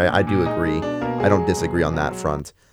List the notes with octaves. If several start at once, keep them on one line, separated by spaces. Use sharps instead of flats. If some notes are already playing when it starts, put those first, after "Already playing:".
Already playing: D4
A#2
A#2
G#3 D#4 D#5
G#3
B2 D4 D5
B2 A#3 A#4
F#3 G#3 G#4
F#3
B2
B2
F#3
F#3